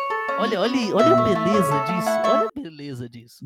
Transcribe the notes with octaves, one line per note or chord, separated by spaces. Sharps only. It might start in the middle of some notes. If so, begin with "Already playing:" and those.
Already playing: C#5
A4
C#4
F#4
B3
B3
F#4 E5
A3
A3
C#4
A4
A3
E4 F#5
A3 E5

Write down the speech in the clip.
Olha, olha, olha a beleza disso. Olha a beleza disso.